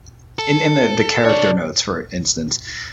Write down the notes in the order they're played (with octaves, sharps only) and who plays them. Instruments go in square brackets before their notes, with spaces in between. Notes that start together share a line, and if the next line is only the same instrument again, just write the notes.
[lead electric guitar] A4
[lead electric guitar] C3 C#5 [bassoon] D4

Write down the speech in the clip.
in in the the character notes, for instance,